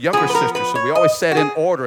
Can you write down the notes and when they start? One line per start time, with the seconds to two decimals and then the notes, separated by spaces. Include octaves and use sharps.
0.13 F3 B3 G#4
0.30 B4
0.35 A#4
0.55 B4
0.75 C#5
0.95 D#5
1.32 F#4
1.37 G#4